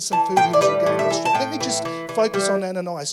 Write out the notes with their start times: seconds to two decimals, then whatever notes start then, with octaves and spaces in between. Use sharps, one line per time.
0.12 E3 A5
0.36 A2 G5
0.53 D5
0.61 G3 B4
0.86 A2
0.99 E5
1.11 E3
1.25 A5
1.34 A2 G5
1.60 E3
1.85 E3
2.09 E3
2.34 G3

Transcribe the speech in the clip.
some food, he was regained by strength. Let me just focus on Ananias.